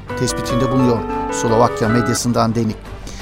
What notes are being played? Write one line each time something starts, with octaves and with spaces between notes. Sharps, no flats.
B3 B4 B5
E4 D5 D6
B3 C#5 C#6
G#4
A4 A5
B3
C#4 A4 A5
C#4 B4 B5
G#4 D5 D6
G#4
F#6
C#4 E5 E6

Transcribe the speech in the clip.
tespitinde bulunuyor Slovakya medyasından Denik.